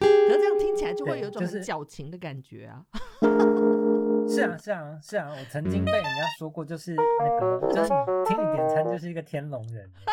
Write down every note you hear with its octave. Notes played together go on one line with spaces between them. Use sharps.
G4 G#4
A3 D4 G#4 A#4
F#2
D#5
A5
A#5
A#4
A#3
F#3
C2
E3
C#4
F#3
A4
D#4
D#3
A#2